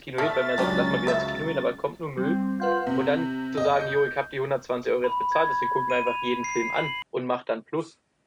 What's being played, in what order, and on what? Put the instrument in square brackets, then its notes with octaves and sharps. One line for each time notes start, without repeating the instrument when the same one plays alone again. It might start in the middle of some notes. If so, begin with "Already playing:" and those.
[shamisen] A3 [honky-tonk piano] E5 F6 B6 [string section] A6
[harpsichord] C#2 B5 [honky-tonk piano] F#3 C#4 [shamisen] D4 G4
[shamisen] C#3 E5
[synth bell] G3 [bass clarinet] C4
[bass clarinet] F4 [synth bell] B4 F#5 G6
[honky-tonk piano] C3
D#5
G6
[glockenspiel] B5
G#6
B5
D#7
F7
C7
F#7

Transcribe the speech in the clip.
Kino geht, weil man sagt, lass mal wieder ins Kino gehen, aber kommt nur Müll. Und dann zu sagen, jo, ich habe die 120 Euro jetzt bezahlt, deswegen guck mir einfach jeden Film an und mach dann Plus.